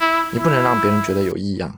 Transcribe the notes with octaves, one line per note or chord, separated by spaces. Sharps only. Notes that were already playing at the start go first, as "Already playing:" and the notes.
Already playing: E4
E4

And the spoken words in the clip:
你不能让别人觉得有异样。